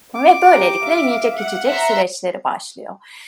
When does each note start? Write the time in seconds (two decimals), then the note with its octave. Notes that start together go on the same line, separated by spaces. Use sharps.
0.16 D6
0.49 G4 A#5
0.80 E5 F5
1.38 F#5
1.72 E5 A#5 C6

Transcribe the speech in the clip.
Ve böylelikle yiyecek içecek süreçleri başlıyor.